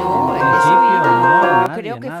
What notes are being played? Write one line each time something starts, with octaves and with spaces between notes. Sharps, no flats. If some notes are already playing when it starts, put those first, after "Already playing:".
Already playing: A#3 C4 F4 F#4
A#3 F4 C#5
C5
A#4
A#3 F4
F3 A#3 F4 A#4
C5
F#3 A#3 F4 C#5